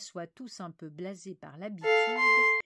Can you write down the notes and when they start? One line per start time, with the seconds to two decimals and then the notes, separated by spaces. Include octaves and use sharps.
1.82 A4 F5
2.17 C6